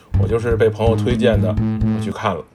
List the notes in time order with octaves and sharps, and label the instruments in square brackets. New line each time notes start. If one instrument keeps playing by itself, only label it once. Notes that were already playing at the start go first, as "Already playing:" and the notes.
[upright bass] G2
F#2
G2
G#2
G#2
A2
G#2
A2
A2